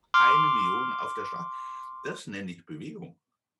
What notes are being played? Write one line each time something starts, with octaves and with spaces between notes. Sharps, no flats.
C6 D6 F6